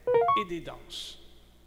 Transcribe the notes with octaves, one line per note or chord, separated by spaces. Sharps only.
B4
A#4
F5
C#6